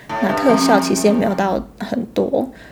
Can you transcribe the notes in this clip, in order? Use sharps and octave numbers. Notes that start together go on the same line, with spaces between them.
A2
G2
F2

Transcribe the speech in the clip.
那特效其实也没有到很多，